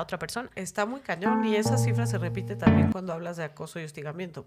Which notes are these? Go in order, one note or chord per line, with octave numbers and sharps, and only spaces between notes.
A3
A#2
F#2 D3 A3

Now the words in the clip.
otra persona. Está muy cañón y esa cifra se repite también cuando hablas de acoso y hostigamiento,